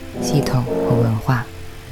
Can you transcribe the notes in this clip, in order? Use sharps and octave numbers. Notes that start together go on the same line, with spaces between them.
B2 F3 G3 G#3 B3
F#2 F3 A3 C#4 A#4 D#5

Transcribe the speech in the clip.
系统和文化，